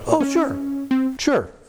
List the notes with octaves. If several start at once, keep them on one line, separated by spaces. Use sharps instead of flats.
C#4
C4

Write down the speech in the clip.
oh sure, sure.